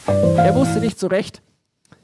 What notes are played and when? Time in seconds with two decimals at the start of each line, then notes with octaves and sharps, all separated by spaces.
0.08 G2 D5
0.23 E2 C5
0.38 E2 F5
0.53 A2
0.67 A2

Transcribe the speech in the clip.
Er wusste nicht so recht,